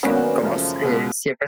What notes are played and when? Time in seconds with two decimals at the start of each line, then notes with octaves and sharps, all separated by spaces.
0.03 D#3 F#3 A#3 B3 C#4 D4 F#4
0.43 F#2 C#3 F3 A3
0.83 C#2 B2 G#3 B3